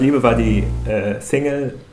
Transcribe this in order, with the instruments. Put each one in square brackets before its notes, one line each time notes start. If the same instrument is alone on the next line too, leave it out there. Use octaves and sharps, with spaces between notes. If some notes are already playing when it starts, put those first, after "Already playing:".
[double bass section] A#1